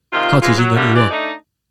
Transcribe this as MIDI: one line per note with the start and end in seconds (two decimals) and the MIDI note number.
0.13 0.35 48
0.13 0.35 51
0.13 0.35 65
0.42 0.53 49
0.42 0.53 52
0.42 0.53 56
0.42 0.53 65
0.57 0.72 54
0.75 0.93 50
0.75 0.93 54
0.75 0.93 55
0.75 0.93 57
0.75 0.93 58
0.95 1.07 52
0.95 1.07 67
0.95 1.07 74
1.10 1.32 57
1.10 1.32 62
1.10 1.32 63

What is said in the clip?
好奇心跟欲望。